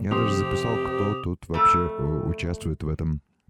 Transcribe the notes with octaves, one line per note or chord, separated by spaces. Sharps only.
F1 C3 G4 C5 C6 D6 D#6 F7
F2 A3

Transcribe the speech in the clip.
Я даже записал, кто тут вообще э, участвует в этом